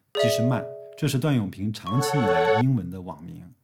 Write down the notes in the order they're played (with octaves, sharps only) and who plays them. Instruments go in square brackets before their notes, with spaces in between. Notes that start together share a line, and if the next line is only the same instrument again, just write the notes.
[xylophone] G#4 D5 E5
[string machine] A4 C#5 F#5 [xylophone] C#6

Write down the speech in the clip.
即是慢，这是段永平长期以来英文的网名。